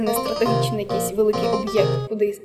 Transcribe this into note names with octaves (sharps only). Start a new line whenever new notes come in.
A#3
C4
D4
D#4
C3 D#3 F4
A#2 F3
A#2 F3 C4
A#3
C4
G4
C3 D#3 G#4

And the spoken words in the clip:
не стратегічний якийсь великий об'єкт, куди